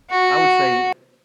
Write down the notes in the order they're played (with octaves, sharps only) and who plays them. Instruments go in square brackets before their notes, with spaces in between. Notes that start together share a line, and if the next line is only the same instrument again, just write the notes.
[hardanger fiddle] F#4